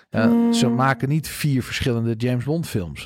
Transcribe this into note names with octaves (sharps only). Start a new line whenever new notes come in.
A#3